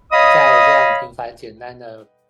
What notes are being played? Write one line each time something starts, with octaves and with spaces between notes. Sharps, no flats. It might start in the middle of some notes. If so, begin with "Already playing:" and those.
C#5 D#5 F5 B5 D#6